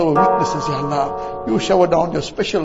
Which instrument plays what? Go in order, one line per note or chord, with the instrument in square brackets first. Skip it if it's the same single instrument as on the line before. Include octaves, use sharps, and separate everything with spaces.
[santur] F#3 A3 A#3